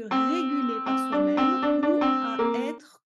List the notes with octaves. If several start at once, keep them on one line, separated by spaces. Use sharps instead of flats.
C4
C4
D4
C4
D4
D4
C4
A#3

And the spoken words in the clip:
réguler par soi-même ou à être